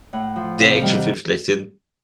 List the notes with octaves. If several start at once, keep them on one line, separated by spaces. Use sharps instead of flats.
A2 F#5
F3
C3 F5
F5
D#3 G3
F#5